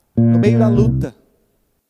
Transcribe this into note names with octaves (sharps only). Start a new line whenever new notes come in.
A#2
A#2
C2